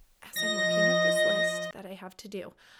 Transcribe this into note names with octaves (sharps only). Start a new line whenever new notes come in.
F3 D#5 A#6